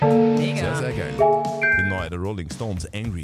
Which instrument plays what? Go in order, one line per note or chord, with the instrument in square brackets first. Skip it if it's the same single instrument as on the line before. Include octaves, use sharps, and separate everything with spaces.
[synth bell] D3 [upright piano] A#3 A4
[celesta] G#4 E5 G#5
G6 C7 D7